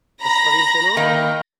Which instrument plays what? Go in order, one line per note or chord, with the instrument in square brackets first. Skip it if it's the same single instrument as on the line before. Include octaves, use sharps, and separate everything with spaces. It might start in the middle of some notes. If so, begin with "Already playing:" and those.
[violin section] A#5 B5 A#6
[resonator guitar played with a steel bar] D#3 A#3 D#4 [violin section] G5